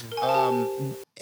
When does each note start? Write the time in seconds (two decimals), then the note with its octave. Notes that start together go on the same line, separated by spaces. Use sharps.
0.12 A#4
0.17 G#5
0.23 C5
0.29 A5
0.35 G4